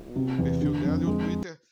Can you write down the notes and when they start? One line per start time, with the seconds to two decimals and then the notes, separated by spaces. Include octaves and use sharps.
0.16 C3
0.38 E2
0.61 D3
0.84 F2
1.07 G#3